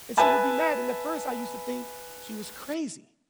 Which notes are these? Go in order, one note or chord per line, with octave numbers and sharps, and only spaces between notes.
B4 E5 G#5 A5 B5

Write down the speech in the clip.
And she would be mad. And at first, I used to think she was crazy,